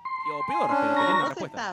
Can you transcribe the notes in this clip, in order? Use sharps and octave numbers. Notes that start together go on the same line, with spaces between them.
C6
G#5
C#4 D4
A#5 C#6 A#6